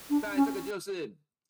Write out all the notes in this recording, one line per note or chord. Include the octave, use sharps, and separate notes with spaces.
D4
C#4